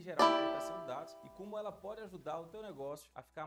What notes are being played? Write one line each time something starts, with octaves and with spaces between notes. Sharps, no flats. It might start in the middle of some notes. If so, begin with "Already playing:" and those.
E4 G4 D5